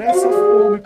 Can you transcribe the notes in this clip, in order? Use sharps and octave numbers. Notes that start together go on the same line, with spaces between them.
F5
F#4
G4
G#4